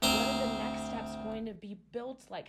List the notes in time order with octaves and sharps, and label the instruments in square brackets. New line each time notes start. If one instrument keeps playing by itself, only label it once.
[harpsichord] D2 C4 C5 A#5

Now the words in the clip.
What are the next steps going to be built like?